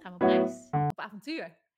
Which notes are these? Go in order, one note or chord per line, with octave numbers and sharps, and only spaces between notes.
A2 F#3 B3 F#4 C#5
D3